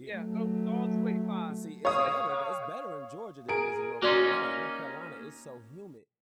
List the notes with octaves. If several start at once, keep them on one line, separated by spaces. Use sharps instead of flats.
F#3 A3
C#5 F5 D#6
G#4 A#4 D7
A#3 C#4 D#4 F#4 D5 C6